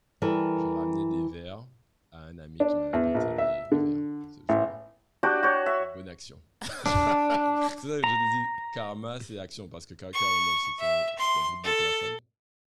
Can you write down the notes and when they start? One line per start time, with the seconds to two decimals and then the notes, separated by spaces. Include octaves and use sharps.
0.22 E3 G3 A4 A#4
2.60 D4
2.93 E2
3.14 A#1
3.38 E5
3.72 D3
4.49 A1
5.23 D4 F#4 G4 D5
5.43 F#4 C#5
5.66 E5
6.86 D4
8.04 A#5
10.14 C#6
10.79 E5
11.19 C6
11.64 A4